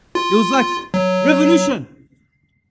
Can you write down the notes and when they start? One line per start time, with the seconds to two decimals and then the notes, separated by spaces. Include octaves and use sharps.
0.15 F4
0.94 F#3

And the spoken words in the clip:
It was like revolution.